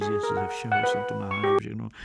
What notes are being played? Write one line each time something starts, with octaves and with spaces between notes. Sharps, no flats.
G#4
A#4
F#5
F#5
B4
C#6
G4